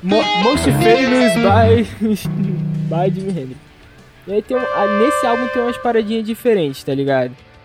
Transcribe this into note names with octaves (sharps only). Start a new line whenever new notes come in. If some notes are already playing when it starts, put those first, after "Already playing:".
D#4
G#4
C5
E2
C#2
F4
C4
A3
E5
A#3
G2
G2
D#3 F#3
C5 D5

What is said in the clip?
Mo most famous by, by Jimi Hendrix. E aí tem um, nesse álbum tem umas paradinhas diferentes, tá ligado?